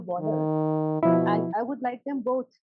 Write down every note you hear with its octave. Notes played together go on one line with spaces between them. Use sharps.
D#3
B2 F3 E4